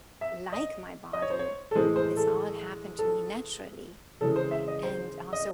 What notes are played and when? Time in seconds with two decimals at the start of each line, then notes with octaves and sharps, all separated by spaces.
0.21 E5
0.52 D#5
1.13 D#5
1.22 C#5
1.30 C5
1.39 C#5
1.71 A4
1.75 A2 E3 G#3 C5
1.96 C5
2.17 A4
2.99 A4
4.21 C#3 E3 G#3 A4
4.36 C5
4.51 E5
4.68 D#5
4.83 C5
5.33 D#5